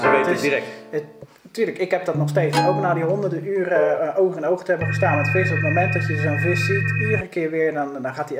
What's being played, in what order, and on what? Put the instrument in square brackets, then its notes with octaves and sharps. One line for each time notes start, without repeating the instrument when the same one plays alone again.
[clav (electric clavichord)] A3 D4 F4 C5
[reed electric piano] D3
[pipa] B3 D#4 G#5
[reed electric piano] A4 C5 D5
[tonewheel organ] A2 D#3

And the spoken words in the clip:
ze Want weten het is- direct. Tuurlijk, ik heb dat nog steeds. Ook na die honderden uren eh, oog in oog te hebben gestaan met vis. Op het moment dat je zo'n vis ziet, iedere keer weer, dan, dan gaat die